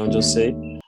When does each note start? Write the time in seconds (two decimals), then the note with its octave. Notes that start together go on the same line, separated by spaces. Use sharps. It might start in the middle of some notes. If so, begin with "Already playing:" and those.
0.06 D#2 D#3 A3 C#5 E5